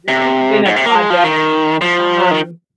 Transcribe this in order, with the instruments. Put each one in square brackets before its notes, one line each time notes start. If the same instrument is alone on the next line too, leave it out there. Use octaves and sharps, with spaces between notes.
[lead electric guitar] C3
G#2
C3
A#3
G#3
F3
D#3
F3
D#3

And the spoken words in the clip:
This has been a project um,